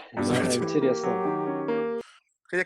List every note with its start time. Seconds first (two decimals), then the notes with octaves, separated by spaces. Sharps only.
0.16 G2 G4
0.39 A3
0.60 E3
0.81 A#3
1.03 F#3
1.25 D#3
1.47 C#4
1.68 A#3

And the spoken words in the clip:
можно да, интересно. Хотя,